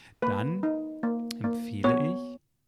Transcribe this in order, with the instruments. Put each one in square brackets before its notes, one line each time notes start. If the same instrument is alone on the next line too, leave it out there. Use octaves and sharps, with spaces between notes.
[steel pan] A#3 B4
D#4
A#3
A#3
B3 C#5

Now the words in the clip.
dann empfehle ich,